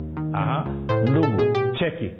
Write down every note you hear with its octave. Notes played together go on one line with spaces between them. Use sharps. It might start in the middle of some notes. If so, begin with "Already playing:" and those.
Already playing: D#2
D#3
C#3
C#2
A2 C5
G#4
A2
A4
B2 G#4
G4